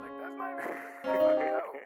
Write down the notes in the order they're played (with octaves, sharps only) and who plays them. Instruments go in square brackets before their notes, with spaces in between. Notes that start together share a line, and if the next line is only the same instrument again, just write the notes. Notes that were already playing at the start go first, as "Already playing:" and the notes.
Already playing: [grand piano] C#4 [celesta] G#4 C#5 F5 C6
[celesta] C#5 F5 C6
[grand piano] C#4 [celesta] C5 D#5 A#5
[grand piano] D#4
G4